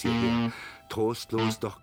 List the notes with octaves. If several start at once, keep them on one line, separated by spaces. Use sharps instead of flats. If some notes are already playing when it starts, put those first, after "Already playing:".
A#2
A2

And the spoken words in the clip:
hierher, trostlos, doch